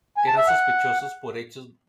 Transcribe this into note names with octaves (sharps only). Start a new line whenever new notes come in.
G#5
A5
E5
F#5